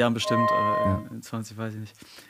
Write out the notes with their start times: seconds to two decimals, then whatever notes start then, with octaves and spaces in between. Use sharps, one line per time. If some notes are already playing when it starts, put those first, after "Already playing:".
0.24 D#5 C6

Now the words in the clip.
Jahren bestimmt, äh, ja. in 20 weiß ich nicht.